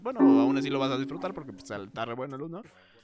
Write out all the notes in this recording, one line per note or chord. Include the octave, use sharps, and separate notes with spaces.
C#4 E4 F#4 G#4 A5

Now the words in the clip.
Bueno, aún así lo vas a disfrutar porque pues está re bueno luz, ¿no?